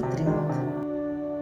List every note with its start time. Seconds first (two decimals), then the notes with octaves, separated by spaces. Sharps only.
0.03 C3
0.26 D#3 G#3
0.49 C3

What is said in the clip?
30.